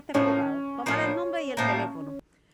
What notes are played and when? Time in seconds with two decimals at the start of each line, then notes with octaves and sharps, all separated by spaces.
0.14 A2 F3 A#3 C#4
0.86 A2 F3 A#3
1.57 A2 F3 A#3